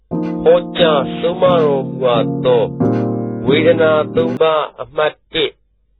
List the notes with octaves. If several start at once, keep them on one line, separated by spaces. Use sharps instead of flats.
F3 A#3 D#4
F3 A#3 D#4
C#3 F3 A#3
C#3 F3 A#3
A#2 G3 C4 D#4
A#2 G3 C4 D#4
B2 G3 B3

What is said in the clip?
ဟောကြားဆုံးမတော်မူအပ်သောဝေဒနာ၃ပါးအမှတ်၁